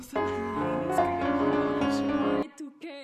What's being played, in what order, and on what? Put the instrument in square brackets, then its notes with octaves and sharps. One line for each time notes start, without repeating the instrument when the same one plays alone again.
[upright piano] F#2 G#4
D3 F3
F#4
F#2 F4
C#4
D4
D3 G#3
D4
G#2 C#4
D4
F3 G#3